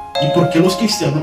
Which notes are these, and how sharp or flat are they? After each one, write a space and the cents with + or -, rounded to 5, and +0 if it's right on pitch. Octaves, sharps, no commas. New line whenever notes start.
C#5 -5 F5 +0 A5 +0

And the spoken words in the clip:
¿Y por qué los cristianos